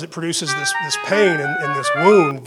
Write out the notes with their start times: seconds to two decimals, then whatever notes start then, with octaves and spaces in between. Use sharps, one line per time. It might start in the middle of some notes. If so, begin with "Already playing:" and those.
0.48 G4
0.61 G5
0.75 A#5
0.92 G#4
1.11 D4
1.25 G5
1.44 F#5
1.63 C#5
1.84 D5
1.96 F5
2.12 D#6